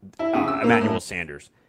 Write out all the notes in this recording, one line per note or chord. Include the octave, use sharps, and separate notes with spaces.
E4
C#3
E6
A#3
A2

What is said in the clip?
uh, Emmanuel Sanders